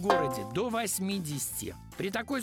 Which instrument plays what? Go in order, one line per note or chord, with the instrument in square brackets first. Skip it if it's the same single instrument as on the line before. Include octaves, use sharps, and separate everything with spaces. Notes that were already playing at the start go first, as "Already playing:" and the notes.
[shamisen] C4 F4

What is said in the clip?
городе до 80. При такой